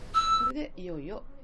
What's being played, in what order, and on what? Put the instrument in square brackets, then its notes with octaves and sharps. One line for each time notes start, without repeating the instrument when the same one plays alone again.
[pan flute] E6